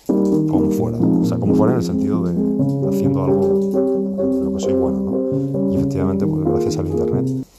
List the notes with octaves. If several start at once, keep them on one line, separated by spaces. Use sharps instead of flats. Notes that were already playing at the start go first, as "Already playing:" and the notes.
G3 A#3 D#4
D#3
G3 A#3 D#4
A#2
F3 G#3 C4 D#4
A#2
F3 G#3 C4 D#4
F3
G#3 C4
F3
G#3 C4
C#3
G3 C#4 G4
C#3
G3 C#4 G4
G3
C4 G4 C#5
G3
C4 G4 C#5
G3
C4 G4 C5
G3
C4 G4 C5
C#3
G3 C#4
C#3
G3 C#4
D#3
A#3 F4 G#4
D#3
A#3 F4 G#4
C3